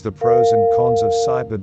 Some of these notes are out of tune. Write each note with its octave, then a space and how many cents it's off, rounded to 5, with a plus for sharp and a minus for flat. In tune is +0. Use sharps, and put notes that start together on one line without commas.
A#4 -25 F5 +0